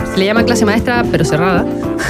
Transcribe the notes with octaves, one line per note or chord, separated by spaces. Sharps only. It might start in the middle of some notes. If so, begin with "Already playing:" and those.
Already playing: A2 F3 C4
G2 F3 A3 C5
A4
C2 A#2 F3
G4
G4
A#2 F3 C4 D4
E4